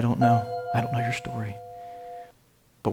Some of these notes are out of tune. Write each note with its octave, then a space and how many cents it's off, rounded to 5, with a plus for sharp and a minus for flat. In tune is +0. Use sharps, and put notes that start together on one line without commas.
B4 +10 F5 +10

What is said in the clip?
don't know. I don't know your story. But